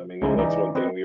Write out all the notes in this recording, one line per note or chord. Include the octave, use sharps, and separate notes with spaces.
C#2 C#3 G#3 D#4 E4
E3 D#4 D5 D#5 A#5
C4 B4 D#5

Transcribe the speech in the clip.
I mean, you know, that's one thing we